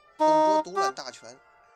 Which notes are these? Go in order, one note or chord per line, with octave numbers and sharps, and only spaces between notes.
D#4
G4